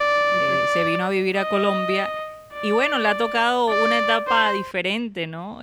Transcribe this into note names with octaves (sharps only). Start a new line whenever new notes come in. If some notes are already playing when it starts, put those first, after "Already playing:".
Already playing: D5
D#5
D5
D5
C5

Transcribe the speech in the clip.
eh, se vino a vivir a Colombia y bueno, le ha tocado una etapa diferente, ¿no?